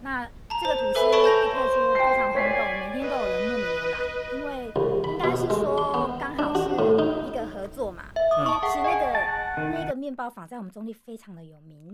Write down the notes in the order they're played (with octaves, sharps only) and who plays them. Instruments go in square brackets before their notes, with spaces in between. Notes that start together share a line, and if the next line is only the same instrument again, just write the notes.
[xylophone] A5 A#5
C5 A#5
A4 B4 E5 G#5 B5
A4 C#5 A5 B5 C#6 D7
A5 G6 A#6 F7
[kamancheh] C5
[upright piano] G5 C7
[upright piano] C#5 B6 C7 [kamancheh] D5 G#5
[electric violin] B4 D#5
[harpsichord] C2
B5
B2
G#3
C6
B3
D4
F#4
A2
D#4
[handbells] E5
D6 D#6
A5 C#6
G#4 F#5 G5
D#5 G#5 C#6 D7
[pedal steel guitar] A5
F#5
D#3
F#5